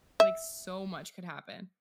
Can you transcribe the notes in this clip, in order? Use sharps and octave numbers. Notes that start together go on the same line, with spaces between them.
E5